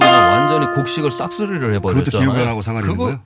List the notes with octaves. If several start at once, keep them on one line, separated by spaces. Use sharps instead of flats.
F4 D#5